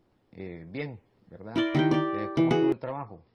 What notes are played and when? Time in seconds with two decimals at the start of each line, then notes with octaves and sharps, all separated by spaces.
1.56 E4 A#4 D5 C6
1.75 D#3 G4 G5
1.91 G4 D5
2.37 E3
2.51 F#4 G#4